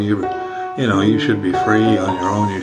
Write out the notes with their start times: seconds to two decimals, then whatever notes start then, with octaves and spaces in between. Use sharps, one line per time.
0.23 F#4
0.93 D3
1.53 F#4
1.86 C#4
2.08 A#5